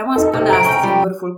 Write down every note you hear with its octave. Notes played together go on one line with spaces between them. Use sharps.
D#4 A4
C3
A#5 D7
C#4 G5
G3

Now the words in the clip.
rămas până astăzi în vârful